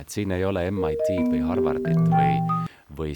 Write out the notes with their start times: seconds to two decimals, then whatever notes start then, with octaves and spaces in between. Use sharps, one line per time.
0.77 A#4
0.99 D#5
1.18 B3
1.55 G4
1.85 E3
1.97 A#2
2.12 G5
2.49 D#6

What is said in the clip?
et siin ei ole MIT-d või Harvardit või või